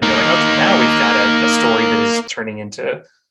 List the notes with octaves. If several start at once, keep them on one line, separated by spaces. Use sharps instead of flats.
A#3 D#4